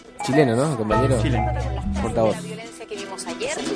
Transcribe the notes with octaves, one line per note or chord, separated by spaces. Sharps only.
G#5
E5 F5
C2 A#2 A#4 E5 A5
F#5 G#5
D2 G3
C#3 F3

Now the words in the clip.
Chileno, ¿no, compañero? Chileno. Portavoz. La violencia que vimos ayer